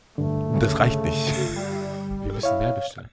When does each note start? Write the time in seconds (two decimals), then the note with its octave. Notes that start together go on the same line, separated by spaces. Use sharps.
0.18 G2 D3 A3
0.53 C#3
1.56 G3
2.43 E4 C#5 F5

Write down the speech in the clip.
das reicht nicht. Wir müssen mehr bestellen.